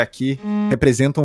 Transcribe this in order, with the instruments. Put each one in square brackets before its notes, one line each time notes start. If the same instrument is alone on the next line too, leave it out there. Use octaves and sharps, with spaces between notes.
[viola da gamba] G#3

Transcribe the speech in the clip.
aqui representam